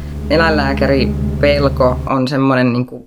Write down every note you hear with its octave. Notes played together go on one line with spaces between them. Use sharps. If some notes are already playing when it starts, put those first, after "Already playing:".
Already playing: D2 C3
G#3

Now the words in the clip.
Eläinlääkäri pelko on semmoinen niin